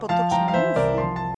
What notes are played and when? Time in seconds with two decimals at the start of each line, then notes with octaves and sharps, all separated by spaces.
0.09 F3 F5 A5
0.31 F3 G5 A#5
0.48 F5
0.54 E3 C5 E5
0.76 C2 A#4 D5
0.98 F3 A5 C6
1.16 A5